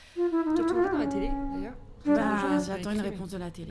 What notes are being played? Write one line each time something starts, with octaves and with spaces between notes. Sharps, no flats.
F4
E4
D#4
F4
E4
F#4
F4
G4
D4
C#4
D4
C#4
C#4
D4